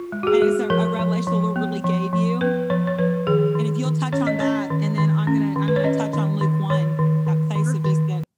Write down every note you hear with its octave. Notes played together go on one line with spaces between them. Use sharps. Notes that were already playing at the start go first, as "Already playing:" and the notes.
Already playing: F4
G#3
F#4
G#4
G#3
F3 A#4
F3
F3
B3
F3
F3
B3 B4
F3 C#5
C#5
F3 B4
D#3 G#4
D#3
D#3
C#4 C#5
D#5
C#4 C#5
D#3
D#3
C#4
D#3
B4
C#5
C#4 D#5
D#3
D#3
D#3 C#5
D#3
D#3
D#3
D#3